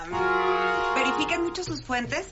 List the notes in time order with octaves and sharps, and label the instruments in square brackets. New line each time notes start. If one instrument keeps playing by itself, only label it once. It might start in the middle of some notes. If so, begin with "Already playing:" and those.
[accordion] F4 F#4 G#4 A#4